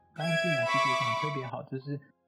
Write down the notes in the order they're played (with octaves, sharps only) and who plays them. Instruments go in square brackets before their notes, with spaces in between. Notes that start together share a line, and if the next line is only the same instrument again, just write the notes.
[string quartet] E5 [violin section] G#6 D7
[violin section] B5 C#6 D6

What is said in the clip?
刚刚静雅师姐讲的特别好，就是